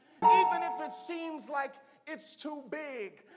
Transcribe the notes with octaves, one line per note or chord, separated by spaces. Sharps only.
A4 F#5 A#5